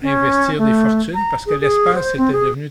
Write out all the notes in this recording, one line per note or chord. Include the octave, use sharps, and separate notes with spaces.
C#4
A3
A#5
G#4
G#4
C5
C4
G#4